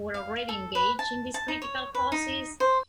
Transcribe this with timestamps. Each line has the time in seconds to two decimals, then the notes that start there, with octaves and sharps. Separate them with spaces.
0.14 F5
0.49 A4
0.75 B4
0.99 A5
1.34 A5
1.48 D#4
1.62 C#5
1.95 B4
2.12 D#4
2.60 C5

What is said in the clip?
were already engaged in these critical causes.